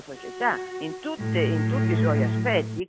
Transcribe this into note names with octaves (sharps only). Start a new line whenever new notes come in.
F#4
A2 F#3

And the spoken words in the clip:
società in, tutte, in tutti i suoi aspetti.